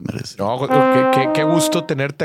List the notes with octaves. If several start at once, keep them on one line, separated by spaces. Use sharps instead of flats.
C4
D#4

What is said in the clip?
merece. qué, qué, qué gusto tenerte